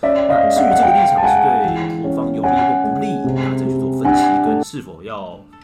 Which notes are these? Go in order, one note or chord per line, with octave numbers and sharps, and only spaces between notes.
C#4 D5 E5
D#5 F5
G#3
E5 F#5
F#5
B3 F5 G5
A5
G#3 F#5 G#5
E3
C#4
C#4 F#5 G#5
G#3
C3
G3
D4 F#5 G#5
A3